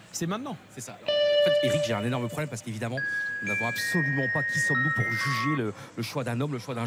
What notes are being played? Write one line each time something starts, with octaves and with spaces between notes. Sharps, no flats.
D5
G#6
D7
A#6
A#6
A#6
E6
C7
C#6